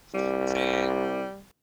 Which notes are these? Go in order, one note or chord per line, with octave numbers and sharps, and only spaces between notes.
C2 G3